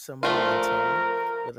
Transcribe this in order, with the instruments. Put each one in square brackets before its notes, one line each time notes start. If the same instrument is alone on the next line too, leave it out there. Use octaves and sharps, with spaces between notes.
[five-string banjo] F3 A3 F4 [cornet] A#4